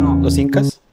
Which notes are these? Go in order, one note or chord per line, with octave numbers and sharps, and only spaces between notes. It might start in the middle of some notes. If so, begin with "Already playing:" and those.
Already playing: E2 C#3 C#4
C#3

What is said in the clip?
No. ¿Los incas?